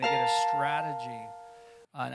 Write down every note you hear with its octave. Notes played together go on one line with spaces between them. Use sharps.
A#4 F5 A5